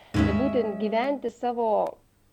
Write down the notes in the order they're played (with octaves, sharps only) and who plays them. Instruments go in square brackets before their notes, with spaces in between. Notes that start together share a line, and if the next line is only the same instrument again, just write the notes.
[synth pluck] D#2 G#2 [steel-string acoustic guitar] G#3 C#4 E5